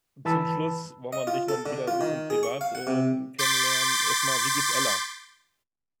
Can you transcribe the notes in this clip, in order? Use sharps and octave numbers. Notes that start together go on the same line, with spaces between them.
G#2 E3 B4 A5 B5 E6
D#5
F4
A4
D3
F4
D#3
G#4
C#6
F5
F#5
C3
C6 D6 G6 A6 B6